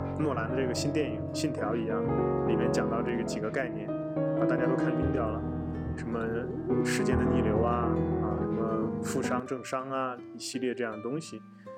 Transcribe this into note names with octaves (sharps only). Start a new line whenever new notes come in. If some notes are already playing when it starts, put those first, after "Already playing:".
Already playing: F#1
C#4 C#5
D#3
D#4 D#5
F#1 E4 E5
D#4 D#5
F#1
D#4 D#5
B4
E3 C#4 C#5
A#3 A#4
C#2 G#4
F#3 F#4
E3 G#3 G#4
C#5
B3 B4
E3
E5
D#3 D#4 D#5
E4 E5
D#3
D#4 D#5
D#3 C#4 C#5
E3 E4
D#3 E3 E4
D#3 D#4
E1
E2
E1
B2
B2 D#3 B3
G#3
E1
E3 E4
E1 F#3 F#4
E3 E4
D#3
F#3 F#4
E3 G#3 G#4
G#2 A#3 A#4
B3 B4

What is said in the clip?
诺兰的这个新电影《信条》一样，里面讲到这个几个概念，把大家都看晕掉了，什么时间的逆流啊，啊，什么负伤正伤啊，一系列这样的东西，